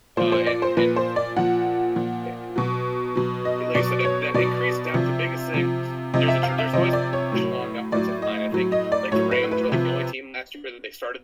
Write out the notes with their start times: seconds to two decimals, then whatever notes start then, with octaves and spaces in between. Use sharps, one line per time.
0.17 A#2 F3 C5
0.32 C5
0.47 D5
0.62 C5
0.77 A#2 F3 B4
0.96 C5
1.16 D5
1.36 A#2 F3 F#5
1.96 A#2 F3
2.56 B2 F#3
3.16 B2 F#3
3.45 D#5
3.75 B2 F#3 D5
4.05 C#5
4.34 B2 F#3 D5
4.94 C3 F3
5.54 C3 F3
6.14 C3 F3 D#5
6.28 E5
6.43 F5
6.59 E5
6.73 C3 F3 D#5
6.93 D5
7.13 C#5
7.32 A2 F#3
7.92 A2 F#3 D5
8.22 D#5
8.52 A2 F#3
8.72 D#5
8.92 D5
9.12 A2 F#3 C#5
9.31 B4
9.51 B4
9.72 C3 F3